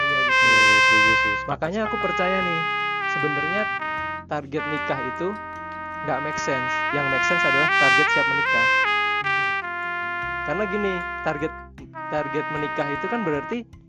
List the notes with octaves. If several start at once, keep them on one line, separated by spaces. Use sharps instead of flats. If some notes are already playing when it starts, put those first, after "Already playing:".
Already playing: D5
C5
G#4
G4
D#4
D4
D#4
F4
G4
A#4
C5
G#4
G4
F4
D#4